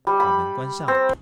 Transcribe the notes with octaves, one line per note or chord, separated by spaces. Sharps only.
G3
B5
C4